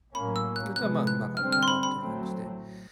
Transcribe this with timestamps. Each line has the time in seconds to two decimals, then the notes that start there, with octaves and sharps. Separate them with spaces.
0.15 A2 F#3 A#3 C#4 B5
0.36 E6
0.56 F#6
0.76 C3 F3 G#3 B3 F#6
1.07 F#6
1.37 D3 G3 C4 F6
1.53 F6
1.63 C6
1.68 B5
1.83 B5
1.98 A2 F#3 A3 C4